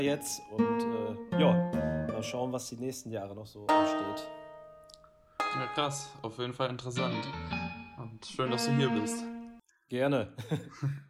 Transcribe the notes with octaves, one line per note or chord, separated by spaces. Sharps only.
G#5
A#3
F3
D#2
D5
D#3 A3 D#4
G#4
F3 A#3 D4 A4 B4 D5
C#4 D4 F4 G4 G#4 A#4
C#3 A#3 C#4
E2 A4
F2 G3 A#3 G#5
A#3